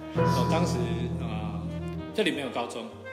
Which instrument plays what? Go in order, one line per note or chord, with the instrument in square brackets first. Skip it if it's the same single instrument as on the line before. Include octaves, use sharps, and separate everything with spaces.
[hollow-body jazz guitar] E2 B2 F3 B4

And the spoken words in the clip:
哦，当时啊，这里没有高中，